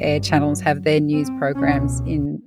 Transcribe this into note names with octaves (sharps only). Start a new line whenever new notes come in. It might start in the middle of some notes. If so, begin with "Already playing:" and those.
Already playing: G#1 G2
F#3
C4
C#2 B2 C#4